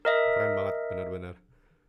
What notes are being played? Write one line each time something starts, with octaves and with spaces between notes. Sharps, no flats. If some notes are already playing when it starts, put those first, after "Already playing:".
A#4 D#5 E5